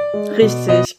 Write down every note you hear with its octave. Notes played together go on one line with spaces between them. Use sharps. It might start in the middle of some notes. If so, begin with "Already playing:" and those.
Already playing: D5
G#3
B2
B2 D#5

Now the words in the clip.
Richtig,